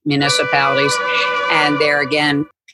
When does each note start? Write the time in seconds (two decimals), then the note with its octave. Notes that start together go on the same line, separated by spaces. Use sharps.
0.20 B4 D5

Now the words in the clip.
municipalities. And there again,